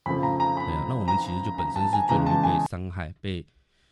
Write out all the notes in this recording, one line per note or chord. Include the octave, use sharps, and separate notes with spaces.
F2 C#3 F3 A3 B5
A#5
A#5
B5
A#5
A#5
A5
G#5
E2 C#3 E3 G#3 A#5
A5
G#5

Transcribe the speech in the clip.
嗯，对啊，那我们其实就本身是最容易被伤害、被